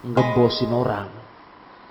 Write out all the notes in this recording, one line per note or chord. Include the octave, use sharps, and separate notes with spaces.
G#3 D#5 B5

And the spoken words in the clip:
Ngembosin orang